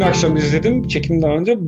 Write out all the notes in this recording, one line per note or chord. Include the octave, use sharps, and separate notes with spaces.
E1 C#2 F3 G4 A4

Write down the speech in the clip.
akşam izledim çekimden önce.